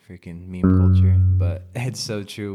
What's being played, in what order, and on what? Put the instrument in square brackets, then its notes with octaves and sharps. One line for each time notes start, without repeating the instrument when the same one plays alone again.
[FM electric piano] F#2